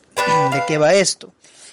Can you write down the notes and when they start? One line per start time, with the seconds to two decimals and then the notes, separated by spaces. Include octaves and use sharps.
0.17 B3 D4 B4 G5
0.52 F5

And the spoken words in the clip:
de qué va esto.